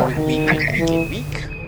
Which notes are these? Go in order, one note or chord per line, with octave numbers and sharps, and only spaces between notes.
D#3
E3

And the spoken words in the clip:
going week and week and week